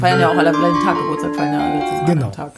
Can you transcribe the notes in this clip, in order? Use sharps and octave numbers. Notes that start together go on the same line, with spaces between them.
A4 F6 G6
D4
D4 C6 D6
C6
F4 B5 C#6
A4 A#5 C6
D4
D4 F#5 G#5
F4 F5 G5
F#4 F5 G5